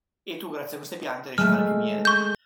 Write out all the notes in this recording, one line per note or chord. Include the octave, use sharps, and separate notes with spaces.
G#3 A3 F6
C#6 G6